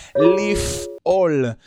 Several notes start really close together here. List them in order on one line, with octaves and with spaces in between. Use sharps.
C#5 G#4 F4